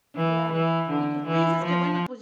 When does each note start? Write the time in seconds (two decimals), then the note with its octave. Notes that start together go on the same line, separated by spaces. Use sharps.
0.15 E3
0.52 E3
0.89 D3
1.27 E3
1.63 F3